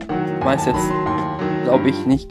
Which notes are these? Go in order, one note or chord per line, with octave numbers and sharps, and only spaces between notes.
D#3 F#3 F#5
D#2 G#5
A5
D#3 F#3 B5
C6
D#2 C6
D#3 F#3
G2